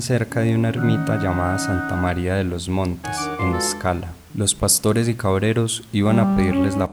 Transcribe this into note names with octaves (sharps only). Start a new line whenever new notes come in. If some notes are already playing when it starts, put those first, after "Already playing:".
C#4
D#3 E3 D#4 F#5
D#3 C#5 F#5 G#5
D4 A#4 D6
G#3 D4 F4 F#4 B4 C6
A4
G3
C#4